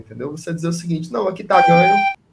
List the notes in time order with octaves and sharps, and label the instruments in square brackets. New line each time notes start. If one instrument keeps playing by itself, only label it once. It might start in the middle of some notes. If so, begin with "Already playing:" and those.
[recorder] G5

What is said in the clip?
entendeu? Você dizer o seguinte: não, aqui tá ganho,